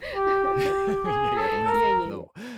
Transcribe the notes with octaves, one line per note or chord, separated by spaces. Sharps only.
G4
G4
G#4
A4
A#4